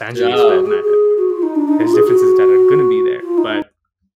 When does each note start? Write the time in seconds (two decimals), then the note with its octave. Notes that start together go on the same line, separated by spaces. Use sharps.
0.16 F#4
0.32 G#4
0.49 F#4
0.66 G#4
0.83 G#4
1.17 F#4
1.30 F4
1.42 D#4
1.55 D4
1.68 D#4
1.81 F4
1.94 G#4
2.06 F#4
3.21 F4
3.38 D#4